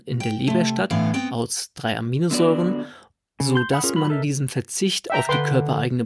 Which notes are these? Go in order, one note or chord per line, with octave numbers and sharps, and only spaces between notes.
G5
C3 A3
A2 D3 E3 B3 F5
B3 C4 G5
D3 B3 F#4 D5
C#3
C6 G6
F#5 B5 D#6
C#4 F4 G#4 A#4
F#3 F4 B5
D#4 A4 A#4 E5
E5 G5 A#5
D3 B4 G5 C6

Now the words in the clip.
in der Leber statt, aus drei Aminosäuren, so dass man diesen Verzicht auf die körpereigene